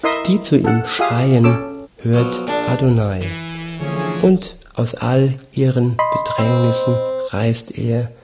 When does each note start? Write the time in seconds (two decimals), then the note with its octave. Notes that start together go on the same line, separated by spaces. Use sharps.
0.04 E4 A#4 D#5 E5 C6 D#6
0.64 A4 F#5
0.99 F4 G4 G#4 E5 F5 D#6
1.44 C#4 A4 D6 E6
2.14 B2 F3 F#3
2.47 A#1 A#2 D4
3.21 E3
3.80 D3 F3 A3 C#4 G#4 C#5
5.99 D#5 B5 C6
6.38 C4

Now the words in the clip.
die zu ihm schreien, hört Adonai. Und aus all ihren Bedrängnissen reißt er